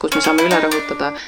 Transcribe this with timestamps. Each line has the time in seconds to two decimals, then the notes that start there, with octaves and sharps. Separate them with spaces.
0.12 C#4
0.24 C#4
0.38 E4
0.51 D#4
0.71 D4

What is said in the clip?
kus me saame üle rõhutada,